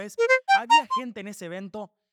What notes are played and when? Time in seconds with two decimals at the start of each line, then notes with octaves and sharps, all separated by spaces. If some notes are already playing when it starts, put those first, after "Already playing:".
0.18 A#4
0.28 C5
0.48 G5
0.70 A#5
0.91 C6